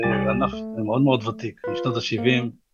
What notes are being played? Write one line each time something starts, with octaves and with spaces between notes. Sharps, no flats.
C2 G3 G4 G#5 A6
A3
F4 B4
A#3